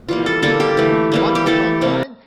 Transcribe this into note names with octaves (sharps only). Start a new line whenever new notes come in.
E3 G3 A#3 F4
A4
D3 G3 A#3 A4
G4
E3 A3
E3 G3 A#3
G4
E3 A3 A4
C3 G3 A#3